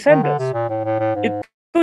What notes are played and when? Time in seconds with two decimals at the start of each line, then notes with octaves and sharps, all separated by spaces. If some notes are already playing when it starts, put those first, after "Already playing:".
0.09 D#3
0.23 D3
0.39 C3
0.53 A#2
0.69 A2
0.84 A2
0.99 A2
1.15 G#2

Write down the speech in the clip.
Sanders itu